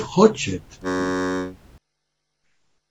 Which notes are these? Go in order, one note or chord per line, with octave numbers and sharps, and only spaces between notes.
F#2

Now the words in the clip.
хочет